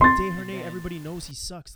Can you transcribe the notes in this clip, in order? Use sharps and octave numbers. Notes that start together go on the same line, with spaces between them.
C6 A6